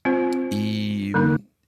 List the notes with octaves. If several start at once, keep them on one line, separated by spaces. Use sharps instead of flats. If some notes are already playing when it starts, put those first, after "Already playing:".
C4 F4 C5
D3 G3 A#3 D#4 A#4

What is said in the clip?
e,